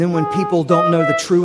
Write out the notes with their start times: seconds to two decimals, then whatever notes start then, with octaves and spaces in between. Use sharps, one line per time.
0.13 G#4
0.70 D#5
0.98 E5